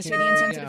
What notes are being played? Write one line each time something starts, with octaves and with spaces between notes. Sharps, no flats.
D#5